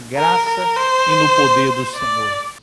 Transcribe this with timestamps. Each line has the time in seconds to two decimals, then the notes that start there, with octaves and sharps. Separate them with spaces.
0.17 A#4
0.46 A#4
0.76 C5
1.95 D5